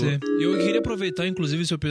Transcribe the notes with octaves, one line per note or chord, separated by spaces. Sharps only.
D4 E4 G#4
C#4 E4 F4 A#4 C#5 D5
F#4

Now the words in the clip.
Pode ser. Eu queria aproveitar, inclusive, esse